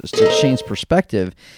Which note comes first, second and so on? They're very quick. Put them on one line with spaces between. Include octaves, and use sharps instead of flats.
G#4 A4 D#5 A#5 C5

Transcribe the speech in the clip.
as to Shane's perspective